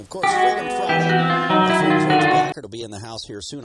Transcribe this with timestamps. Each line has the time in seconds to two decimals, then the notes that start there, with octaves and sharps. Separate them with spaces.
0.23 G4
0.29 G#3 F#4
0.59 B3
0.89 E3 G4
1.09 F#4
1.19 C4
1.30 F4
1.50 F#3 D#4
1.70 E4
1.80 D#3
1.90 F4
2.10 D3 F#4
2.19 F4
2.28 F#4